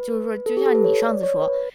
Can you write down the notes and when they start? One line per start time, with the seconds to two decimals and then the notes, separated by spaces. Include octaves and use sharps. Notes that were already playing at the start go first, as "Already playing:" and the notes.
Already playing: B4
0.46 A4
0.57 G4
0.66 A4
0.75 B4
0.84 C#5
1.05 D5
1.23 C#5
1.42 B4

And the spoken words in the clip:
就是说，就像你上次说。